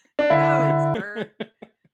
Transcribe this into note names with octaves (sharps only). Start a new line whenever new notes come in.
D4
D3 E4
D3